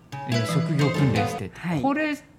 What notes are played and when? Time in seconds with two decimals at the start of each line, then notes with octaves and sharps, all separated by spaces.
0.12 C#3
0.32 E4 B4
0.49 E3
0.79 D#4 C5
0.94 E2 G3 A4
1.16 B3 B4 F5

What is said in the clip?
えー、職業訓練して、はい、これ